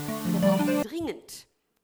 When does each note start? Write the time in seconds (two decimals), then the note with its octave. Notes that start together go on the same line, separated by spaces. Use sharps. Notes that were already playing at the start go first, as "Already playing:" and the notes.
Already playing: D3 D4
0.08 A3
0.25 F3
0.42 G3 D5
0.59 D4
0.68 C5